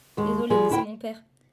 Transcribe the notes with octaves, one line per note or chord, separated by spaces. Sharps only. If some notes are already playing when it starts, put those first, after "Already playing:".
D#2 G#3
F3 G3 G#4
D2 E4 G5